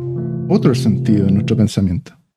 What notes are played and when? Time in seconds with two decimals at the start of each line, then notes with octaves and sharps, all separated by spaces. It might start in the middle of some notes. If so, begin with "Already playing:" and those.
Already playing: C3 F4
0.16 E3 A3
0.62 C3
1.08 E3 A3